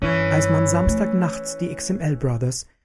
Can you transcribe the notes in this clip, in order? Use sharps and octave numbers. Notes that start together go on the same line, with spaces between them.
G2 E3 C#4
A3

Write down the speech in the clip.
als man Samstagnachts die XML Brothers,